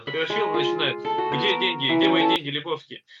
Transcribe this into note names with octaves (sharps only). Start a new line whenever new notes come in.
B5
G#3
F4
A4
F#4
B3
A#4
E3
C#4
A4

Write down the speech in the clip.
Притащил и начинает, где деньги, где мои деньги, Лебовский?